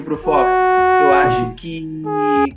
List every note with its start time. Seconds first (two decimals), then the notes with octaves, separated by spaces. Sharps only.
0.25 F#4
2.07 G#4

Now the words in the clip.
para o foco, eu acho uhum. que,